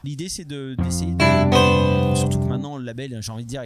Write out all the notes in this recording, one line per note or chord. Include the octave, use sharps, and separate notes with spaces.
F2 F3
G2 C3 D4 E4
B3 C5